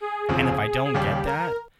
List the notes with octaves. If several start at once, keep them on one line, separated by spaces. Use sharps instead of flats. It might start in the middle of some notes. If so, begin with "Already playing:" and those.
Already playing: G#4
F1 D#2 C#3 F3 C4
G#4
D#2 C#3 G3 G4
A#4